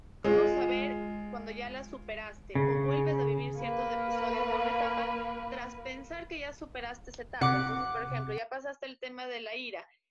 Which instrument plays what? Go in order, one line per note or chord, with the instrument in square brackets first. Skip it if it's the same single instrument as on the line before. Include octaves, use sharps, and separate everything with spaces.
[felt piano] G#3 F4
[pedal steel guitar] C#3
[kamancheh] A#3 B4
[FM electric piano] C3 [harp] F#5 D6